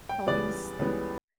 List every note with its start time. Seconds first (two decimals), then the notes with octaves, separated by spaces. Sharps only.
0.09 G5
0.26 C#2 C#3 E3 G3 B3 D5
0.79 C#2 C#3 E3 G3 B3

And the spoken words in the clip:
ton unicité?